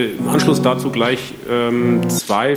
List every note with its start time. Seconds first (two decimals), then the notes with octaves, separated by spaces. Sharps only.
0.15 C#3 F#3 B3
1.77 A#2 F3 B3